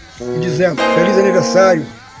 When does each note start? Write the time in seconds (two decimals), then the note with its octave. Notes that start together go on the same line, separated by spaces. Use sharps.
0.20 B2
0.78 A#3 C4 E4 B4 C5 D#5 G#5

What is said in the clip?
e dizendo, feliz aniversário,